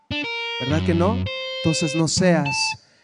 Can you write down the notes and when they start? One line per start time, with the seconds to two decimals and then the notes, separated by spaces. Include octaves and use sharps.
0.11 D4
0.24 A#4
0.70 F#2
1.27 C5
2.17 F3
2.46 A5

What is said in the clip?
¿Verdad que no? Entonces no seas